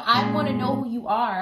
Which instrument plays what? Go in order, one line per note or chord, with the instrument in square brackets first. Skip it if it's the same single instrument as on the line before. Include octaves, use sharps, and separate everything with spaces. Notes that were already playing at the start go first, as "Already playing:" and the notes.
[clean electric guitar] A#2 G#3 G#4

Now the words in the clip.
I want to know who you are.